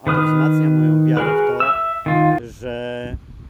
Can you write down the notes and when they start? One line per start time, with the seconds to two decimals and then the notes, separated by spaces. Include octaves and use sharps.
0.07 D#3 B4 D#6 F6
1.17 F#4 G#4 A#4 B4
1.60 E5 E6
2.06 D#3 F4